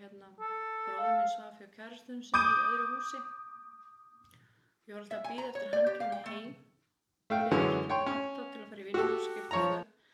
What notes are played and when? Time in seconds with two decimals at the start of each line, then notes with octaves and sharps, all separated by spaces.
0.40 A4
0.98 F5
2.34 D6 D#6 G6 D#7
5.11 E5
5.24 G#5
5.38 A#5
5.55 C#5
5.73 D5
5.87 G4
6.00 F5
6.12 G5
6.26 A3
7.30 A3 F5 G5
7.51 F#2 D3 E3 G#3 C#4
7.90 C#5 G5 C6
8.06 C#4
8.94 F#4 G4 A4
9.51 F3 C#5 A#5